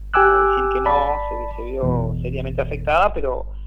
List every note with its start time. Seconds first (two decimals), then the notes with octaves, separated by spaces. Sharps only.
0.14 G4 G5 G#5 D6 E6 F#6
0.86 D5 A5 B5
1.83 E2 B2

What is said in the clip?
decir que no, se, vio seriamente afectada, pero